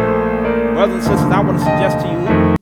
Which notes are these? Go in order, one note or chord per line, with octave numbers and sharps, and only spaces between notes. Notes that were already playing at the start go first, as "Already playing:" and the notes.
Already playing: A#1 A#2 A3 A4 C5
A#4 D5
F1 D#2 D3 F3 A3
A5
D#5 G5
F2 D#3 A3